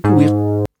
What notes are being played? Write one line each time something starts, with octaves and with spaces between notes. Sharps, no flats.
G#2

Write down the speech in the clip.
courir.